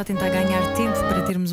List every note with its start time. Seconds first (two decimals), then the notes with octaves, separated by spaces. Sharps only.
0.14 F#2 D#3 G#3 C#4 C#5
0.85 D#5
0.95 D5
1.03 D#5
1.12 E5